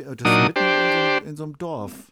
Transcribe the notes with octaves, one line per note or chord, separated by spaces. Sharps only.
A#2 F#3 D4 D#4 D#6
D4 G4 C5